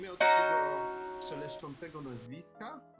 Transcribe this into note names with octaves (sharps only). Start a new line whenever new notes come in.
C#4 D#4 F#4 A#5